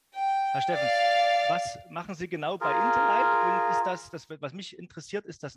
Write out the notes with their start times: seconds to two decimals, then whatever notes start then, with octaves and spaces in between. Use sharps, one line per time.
0.14 G5
0.71 D5 F5
2.61 F4 G#4 A#4